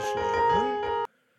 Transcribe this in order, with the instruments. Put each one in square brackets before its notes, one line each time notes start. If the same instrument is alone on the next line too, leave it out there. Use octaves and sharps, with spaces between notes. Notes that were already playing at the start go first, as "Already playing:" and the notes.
Already playing: [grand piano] G#4 C5
A#4
A#4
G#4
A#4